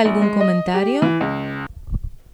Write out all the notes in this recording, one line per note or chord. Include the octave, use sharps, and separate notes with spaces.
A#1
G#3
D#5
G4
E3
C#2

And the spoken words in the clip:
algún comentario?